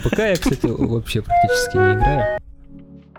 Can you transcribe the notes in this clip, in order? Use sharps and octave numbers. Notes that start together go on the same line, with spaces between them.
F5
B4
F#4
G#5
D#5